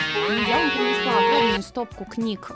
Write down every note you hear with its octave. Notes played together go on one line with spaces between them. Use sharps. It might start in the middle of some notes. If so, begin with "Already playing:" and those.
Already playing: D#3
G#4
A#3
G#3
F#3 A#4
G#4
A#4
G#3
F#3